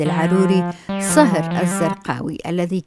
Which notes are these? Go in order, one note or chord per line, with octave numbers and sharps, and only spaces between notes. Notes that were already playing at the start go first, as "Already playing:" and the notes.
F3
G3
F3
E3
F3
G3